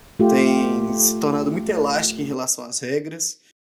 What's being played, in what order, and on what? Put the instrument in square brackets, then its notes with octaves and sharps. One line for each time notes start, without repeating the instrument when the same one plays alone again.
[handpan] A3 F4 G4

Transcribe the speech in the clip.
tem se tornado muito elástica em relação às regras,